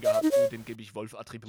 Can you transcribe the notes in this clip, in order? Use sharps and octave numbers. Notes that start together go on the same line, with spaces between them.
D#5
E5
D#4
C#5